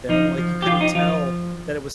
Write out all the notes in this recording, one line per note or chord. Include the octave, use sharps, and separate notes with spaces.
F3 D#4
F3
G4
F3 F4
D#4
F3 F4